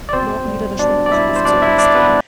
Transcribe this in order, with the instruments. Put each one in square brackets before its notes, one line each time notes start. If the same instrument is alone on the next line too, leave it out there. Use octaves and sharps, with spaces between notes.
[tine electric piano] D5
B2 C4 C5
G3
B2 D4 D5
D5
G3 E4 E5
C5
B2 D4 D5
E4 E5
G3 D4 D5
B3 B4